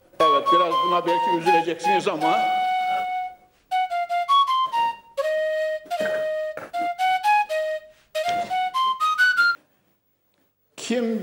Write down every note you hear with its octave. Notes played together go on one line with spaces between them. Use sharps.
C#6
C#6
C6
A#5
G#5
G#5
F#5
F#5
F5
F5
C#6
C6
A#5
C#5
D#5
F5
D#5
F5
F#5
G#5
D#5
D#5
F5
F#5
C6
D#6
F#6
F6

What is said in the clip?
evet biraz buna belki üzüleceksiniz ama kim